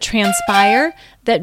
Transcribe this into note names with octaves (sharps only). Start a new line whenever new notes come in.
F5
G#5
G5